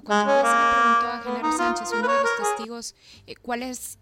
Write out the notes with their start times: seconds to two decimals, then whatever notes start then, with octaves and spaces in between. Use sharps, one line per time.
0.10 G#3
0.27 C#4
0.43 A#3
1.25 B3
1.42 D#4
1.58 F4
1.91 A#4
2.03 B4
2.08 C#5
2.24 A#4
2.41 G#4